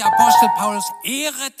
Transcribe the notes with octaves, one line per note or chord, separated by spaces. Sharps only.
A5
G5
A5
F#5
A#5